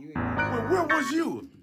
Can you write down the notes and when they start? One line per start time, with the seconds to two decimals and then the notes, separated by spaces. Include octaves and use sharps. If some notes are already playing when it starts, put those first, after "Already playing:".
0.15 A1 E2
0.36 G#1 D5 A#5 F#6 D7
0.89 C#6 E6 G6 A6 A#6 C#7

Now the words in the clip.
you ain't thinking. well where was you